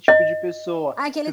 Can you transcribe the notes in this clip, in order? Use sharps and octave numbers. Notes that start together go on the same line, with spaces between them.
D#5